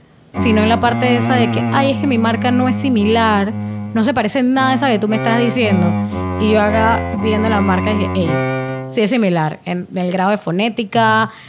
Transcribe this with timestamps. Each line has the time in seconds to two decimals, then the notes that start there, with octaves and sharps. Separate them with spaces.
0.34 F#2
0.87 A#2
1.93 G#2
2.98 F#2
3.50 G#2
4.56 A#2
5.09 C3
5.61 G#2
6.13 F#2
6.66 F2
7.19 F#2
8.24 C3